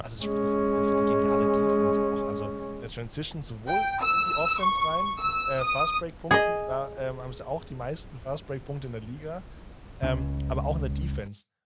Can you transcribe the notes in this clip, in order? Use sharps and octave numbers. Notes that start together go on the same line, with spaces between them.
G#3 C#4
G5
E6
C#6
E6
D#6
G#4 D#5
C#2 C#4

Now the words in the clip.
Also das spricht natürlich wieder für die geniale Defense auch. Also in der Transition sowohl in die Offense rein mit äh, Fast Break Punkten, da ähm, haben sie auch die meisten Fast Break Punkte in der Liga, ähm, aber auch in der Defense